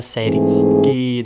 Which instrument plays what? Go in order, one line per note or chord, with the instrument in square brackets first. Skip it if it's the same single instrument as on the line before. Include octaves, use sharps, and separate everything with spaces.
[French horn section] G#2 E3 A3 C4 G#4